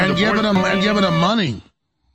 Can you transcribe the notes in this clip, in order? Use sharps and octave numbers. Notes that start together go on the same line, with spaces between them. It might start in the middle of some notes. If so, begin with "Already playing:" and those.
Already playing: D5
F#3 D5